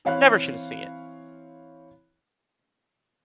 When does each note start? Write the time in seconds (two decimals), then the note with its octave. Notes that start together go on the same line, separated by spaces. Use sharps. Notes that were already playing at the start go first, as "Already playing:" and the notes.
0.05 E3 C4 C#5 F5 B5 F#6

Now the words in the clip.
Never should have seen it.